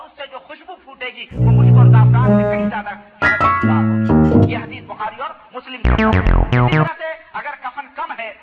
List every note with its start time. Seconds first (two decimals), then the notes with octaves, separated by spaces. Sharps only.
1.33 B1
2.26 G#3
3.22 F6 G#6 A#6 B6
3.41 C#6 E6
3.63 A2
4.09 D#2
4.31 G#1 B2 A#4
5.84 B1
5.98 A3
6.13 F#2
6.25 F1
6.52 B2
6.72 D#3